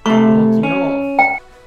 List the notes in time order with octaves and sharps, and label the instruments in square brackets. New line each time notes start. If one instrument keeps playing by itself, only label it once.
[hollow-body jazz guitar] C3 A3 [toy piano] C#6
[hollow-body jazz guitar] C#4
[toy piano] G5